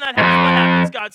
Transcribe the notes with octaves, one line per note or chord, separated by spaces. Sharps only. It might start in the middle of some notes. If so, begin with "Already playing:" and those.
F2 G#2